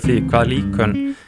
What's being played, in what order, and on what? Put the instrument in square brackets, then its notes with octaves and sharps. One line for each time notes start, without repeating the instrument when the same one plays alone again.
[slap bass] C#2 E3 C4
D#2 C#3 F#3
C#2 G2
C#4